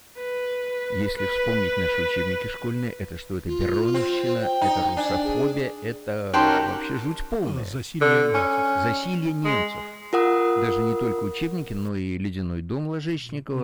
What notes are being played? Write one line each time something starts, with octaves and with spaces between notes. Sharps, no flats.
B4
B4
F4
C4
G5
D#4
D4 G#5
G#4
C#4 D#4 F#4 G4 A#4 G5 A5 C6
D3
C#4
G#3
F4 A#4 F#5 D#6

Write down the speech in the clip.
Если вспомнить наши учебники школьные, это что? Это Бероновщина, это русофобия, это вообще жуть полная. Засилье немцев. Засилье немцев. Даже не только учебники, но и «Ледяной дом» Ложечникова.